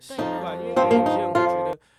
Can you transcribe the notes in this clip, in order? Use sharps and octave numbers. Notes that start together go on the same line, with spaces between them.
F2 F3 D#4
G2 F3 C4
A#3
D#4
F2 F3 F4